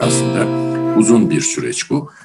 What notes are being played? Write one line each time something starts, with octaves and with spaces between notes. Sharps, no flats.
C3 A#3 E4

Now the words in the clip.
Aslında uzun bir süreç bu.